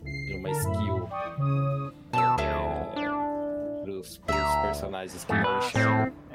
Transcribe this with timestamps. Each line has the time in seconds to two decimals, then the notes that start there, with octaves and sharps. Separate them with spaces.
0.02 C#2 C7
0.44 D3 A#4 A5
0.61 F#2 A2 E5 B5
1.10 D5 G5 C#6 D#6
1.37 C#3 C#5 D#6
2.13 B2 A5 E6
2.38 D2 E4 G#4 A5
2.96 D4
4.28 D2 E5 A#5
5.29 F2 G#2 A3
5.44 B4
5.75 A2 C4